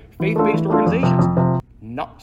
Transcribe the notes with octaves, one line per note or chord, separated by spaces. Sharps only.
E3
A3 D4 F4 A4
E3
A3 D4 F4 A4
F2
C3 F3
F2
C3 F3